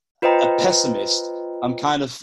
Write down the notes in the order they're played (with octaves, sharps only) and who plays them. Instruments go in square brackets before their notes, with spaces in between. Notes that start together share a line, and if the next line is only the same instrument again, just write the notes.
[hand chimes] F4 B4 C5 D#5 G5 A#5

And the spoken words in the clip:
a pessimist. I'm kind of,